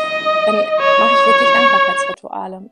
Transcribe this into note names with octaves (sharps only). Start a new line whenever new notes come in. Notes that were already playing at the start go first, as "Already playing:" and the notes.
Already playing: D#5
C#5